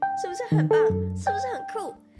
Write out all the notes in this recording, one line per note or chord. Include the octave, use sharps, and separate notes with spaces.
G5
D#3
A4
F#2
G5